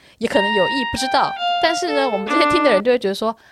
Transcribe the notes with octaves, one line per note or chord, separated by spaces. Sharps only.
A#5
G5
F5
A4
D4